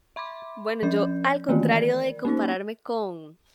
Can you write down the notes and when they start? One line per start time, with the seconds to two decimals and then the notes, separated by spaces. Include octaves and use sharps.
0.16 E5 B5 C6 D6
0.83 F3 C#4 D5 G6
1.49 D#3 E3 A3 A#3 F4
1.72 A#4 D5
2.25 A#3 C#4 D#4 C5